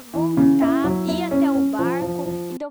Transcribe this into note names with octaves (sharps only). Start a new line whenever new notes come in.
E3
C#3
E4
F#3
E4
C#4
C#4
F3
F3
F3